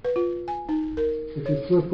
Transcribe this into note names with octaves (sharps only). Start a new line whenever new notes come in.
B4
F4
G#5
D#4
A#4
C#5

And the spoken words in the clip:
If you flip